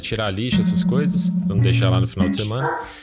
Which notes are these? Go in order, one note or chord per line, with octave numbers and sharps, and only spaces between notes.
F3 F#3 G#3
A#2 C#4
G3 G#3 C#4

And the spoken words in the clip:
Tirar lixo, essas coisas, pra não deixar lá no final de semana.